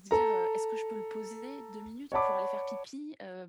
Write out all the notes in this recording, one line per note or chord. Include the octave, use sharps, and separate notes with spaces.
A4 A#5
C#5 D5 F#5 A5 B5 D6